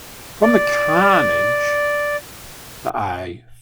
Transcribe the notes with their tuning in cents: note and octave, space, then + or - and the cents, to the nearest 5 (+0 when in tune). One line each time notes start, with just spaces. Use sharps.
D5 -5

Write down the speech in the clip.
from the carnage that I